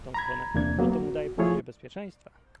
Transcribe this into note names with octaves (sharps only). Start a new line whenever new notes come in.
A#5 B5 G#6
E2 C3 A#3 D4 G#6
F#3 A#3 B3
F#4
F3 A3 E4 F4 G#4 C#5